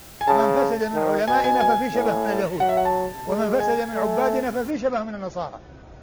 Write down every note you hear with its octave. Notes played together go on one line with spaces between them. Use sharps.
G#5
C#3 A5
D#3
B2 G#5
G#5
G#5
A2
F#3 F#5
E5
F#5
A5
G#3
G#5
A3